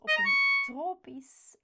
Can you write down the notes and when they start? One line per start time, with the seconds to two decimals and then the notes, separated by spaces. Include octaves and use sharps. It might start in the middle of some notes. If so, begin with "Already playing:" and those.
0.08 D#5
0.17 A#5
0.25 C#6